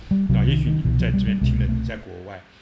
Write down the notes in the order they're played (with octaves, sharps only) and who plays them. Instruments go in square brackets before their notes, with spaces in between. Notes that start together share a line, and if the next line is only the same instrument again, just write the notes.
[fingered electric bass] G3
C2 C3 F#3
D#3
D#3
C2 B2 E3
F3
G3
G3
C2 B2 G#3
A3